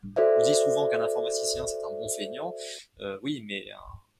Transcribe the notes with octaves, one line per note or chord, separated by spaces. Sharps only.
F#4 A4 C5 D5 E5